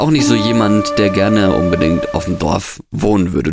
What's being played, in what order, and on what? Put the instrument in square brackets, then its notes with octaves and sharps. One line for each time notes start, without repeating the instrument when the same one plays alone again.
[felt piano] D4 [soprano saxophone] D5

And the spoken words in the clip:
auch nicht so jemand, der gerne unbedingt auf dem Dorf wohnen würde.